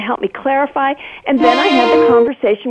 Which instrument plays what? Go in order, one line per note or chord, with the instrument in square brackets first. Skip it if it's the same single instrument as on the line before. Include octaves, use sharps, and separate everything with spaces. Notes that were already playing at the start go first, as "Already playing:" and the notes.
[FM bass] D#4 [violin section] F4
[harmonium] A#4